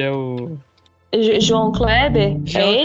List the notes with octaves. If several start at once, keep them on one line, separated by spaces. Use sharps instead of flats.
E3 F#3 G3 B3
A#1
G1 F2 D3